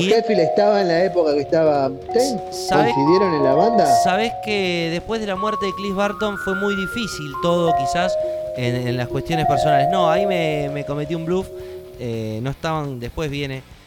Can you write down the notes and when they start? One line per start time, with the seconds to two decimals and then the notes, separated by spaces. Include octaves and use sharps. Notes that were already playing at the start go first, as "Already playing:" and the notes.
Already playing: G#4
0.11 C5 F5
0.28 D#5
0.33 F#4 F#5
0.44 F5
0.55 C5 F5
0.77 F#4
0.99 C5
1.20 F#4
1.43 C#5
1.64 F#4
1.86 A#4
2.08 F#4 F#5
2.30 C#5
2.52 F#4
2.69 F#5
2.74 F4 G#5
2.91 F4 A#5
3.06 C#6
3.18 A#4
3.39 F4 D#5
3.56 F5
3.61 A#4
3.73 F5
3.84 C#5 F5
4.05 C#5 F#5
4.28 C#5
4.49 F#4
4.72 C#5
4.93 C#5
5.15 C#5
5.37 C#5 C#6
5.60 A#4
5.81 F4
6.03 F4 D#6
6.19 F6
6.25 F4
6.36 F#6
6.47 C#5
6.53 F6
6.68 F#4 F6
6.91 A#4
7.01 D#6
7.13 F#4
7.34 F#4 C6
7.57 C#5
7.68 F5
7.79 C#5
8.01 C5 D#5
8.23 F4
8.44 C5
8.66 F4
8.88 F4
9.11 F4
9.32 F#4 F#5
9.45 F5
9.55 C#5 D#5
9.69 F5
9.75 C#5
9.97 F#4 D#5
10.19 C#5
10.41 C#5
10.64 C#5
10.86 C#5
11.08 C#5
11.30 F#4
11.51 F#4
11.74 F#4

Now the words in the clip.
Hetfield estaba en la época que estaba Mustaine. ¿Sabe- ¿Coincidieron en la banda? Sabes que después de la muerte de Cliff Barton fue muy difícil todo, quizás, en, en las cuestiones personales. No, ahí me, me cometí un bluff. eh, no estaban, después viene.